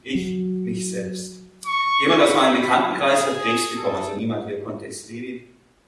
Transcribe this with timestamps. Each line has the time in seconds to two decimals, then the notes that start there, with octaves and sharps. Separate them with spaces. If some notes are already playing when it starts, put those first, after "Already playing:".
0.15 F#3
1.66 C#6
2.17 B5
2.98 G#4
3.77 A4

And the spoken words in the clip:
Ich, mich selbst. Jemand aus meinem Bekanntenkreis hat Krebs bekommen, also niemand hier konnte es leben.